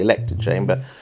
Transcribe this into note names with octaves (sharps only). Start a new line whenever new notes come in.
A#2
F2
A2
C3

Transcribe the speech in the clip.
elected chamber